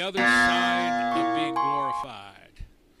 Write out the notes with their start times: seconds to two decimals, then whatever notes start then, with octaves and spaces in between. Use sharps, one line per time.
0.17 A#2 B3 A6
1.12 E4 C#6
1.56 G#5 C6 C#6